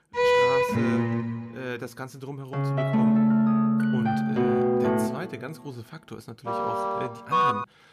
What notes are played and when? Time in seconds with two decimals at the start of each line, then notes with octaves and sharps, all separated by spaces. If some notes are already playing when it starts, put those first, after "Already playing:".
0.16 B4
0.72 A#2
2.53 C#3
2.77 E5
2.93 A3
3.16 A4
3.30 F6
3.46 D#6
3.80 F#6
4.05 G5
4.36 B2
4.84 A2
6.45 G3 A#3
7.31 B3 F#4 D#6